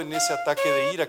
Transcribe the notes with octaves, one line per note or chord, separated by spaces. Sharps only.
F5
C#5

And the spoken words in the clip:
en ese ataque de ira